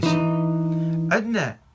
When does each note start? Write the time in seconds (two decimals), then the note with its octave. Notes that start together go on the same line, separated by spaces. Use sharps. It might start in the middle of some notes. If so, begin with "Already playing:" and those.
0.03 E3 D#4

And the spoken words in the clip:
شيء. عندنا